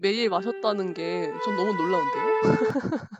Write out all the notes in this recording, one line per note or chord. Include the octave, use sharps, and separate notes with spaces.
G4
A4
B4
B4
A4